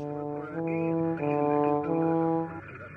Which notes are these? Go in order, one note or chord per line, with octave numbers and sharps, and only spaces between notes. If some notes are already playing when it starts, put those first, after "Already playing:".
Already playing: D3
E3
D3
E3